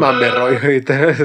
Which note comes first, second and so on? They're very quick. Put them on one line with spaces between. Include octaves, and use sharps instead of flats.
D#6 E6 B4 F#5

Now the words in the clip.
Mamberroy, güey.